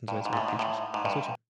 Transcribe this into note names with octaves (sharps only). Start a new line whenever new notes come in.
G2
G#2
A#2
A2
G#2
A2
G#2
G2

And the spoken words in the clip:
называется Web Features. По сути,